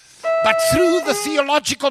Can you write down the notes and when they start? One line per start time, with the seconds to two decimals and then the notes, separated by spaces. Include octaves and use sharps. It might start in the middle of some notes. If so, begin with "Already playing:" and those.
0.24 E5
1.06 G#4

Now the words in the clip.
But through the theological